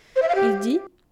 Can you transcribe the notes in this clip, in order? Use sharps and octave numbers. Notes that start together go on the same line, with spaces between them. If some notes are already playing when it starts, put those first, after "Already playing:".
C5
E5
F5
G4